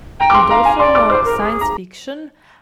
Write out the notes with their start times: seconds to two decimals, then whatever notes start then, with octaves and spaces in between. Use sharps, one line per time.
0.20 G5 A#5
0.30 D6
0.34 C6
0.50 F5 A#5
0.65 G#5
0.79 D5 C6
0.95 D6
1.09 C5 D6
1.25 A#4
1.40 G#4
1.61 A#5